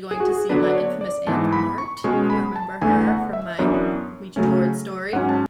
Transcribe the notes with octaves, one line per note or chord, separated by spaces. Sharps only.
G#4
F#4
G#4
D3 F#3 B3 D4 B4
D5
C#5
D5
G#2 E3 B3 A5
B5
C#6
B2 G#3 C#4 C#6
B5
A5
E2 D3 A3 G#5
F#5
E5
F#2 E3 B3 D4 C#5
C#3 F#3 A3 C#4
G#2 F#3 C#4 F#5
A5